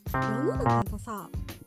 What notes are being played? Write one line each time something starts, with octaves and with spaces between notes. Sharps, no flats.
C3 C4
A#2 A#3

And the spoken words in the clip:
世の中のさ